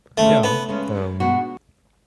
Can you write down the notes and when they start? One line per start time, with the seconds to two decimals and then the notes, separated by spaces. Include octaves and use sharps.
0.18 C#3 G#3 A3 C#4
0.44 B3
0.69 C#3 G#3 C#4
1.20 B2 G#3 D4 F#4